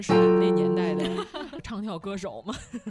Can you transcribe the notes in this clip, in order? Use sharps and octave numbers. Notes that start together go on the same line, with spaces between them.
F#3 F4 A4 G5 A5 A#5